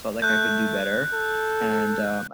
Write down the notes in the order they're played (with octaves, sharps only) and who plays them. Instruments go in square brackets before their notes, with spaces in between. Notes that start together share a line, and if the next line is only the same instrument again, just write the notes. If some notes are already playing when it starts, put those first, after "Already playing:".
[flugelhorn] A3 [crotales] F#6 G6
[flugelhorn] A4